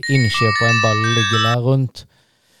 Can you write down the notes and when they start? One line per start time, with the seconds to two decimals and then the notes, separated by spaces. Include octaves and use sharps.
0.03 A#6
0.15 C#7
0.34 D6
0.56 A6
0.69 E7
1.04 G6
1.18 G#6
1.33 E6